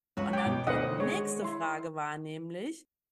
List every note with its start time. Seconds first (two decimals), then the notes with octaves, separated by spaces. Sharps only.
0.17 C#2 F#3 F#4 B4
0.33 C#5 G5 D6
0.46 B2
0.67 D2 D#3 C5 D#5 F#5
1.00 G#3 C#5
1.42 E4 C6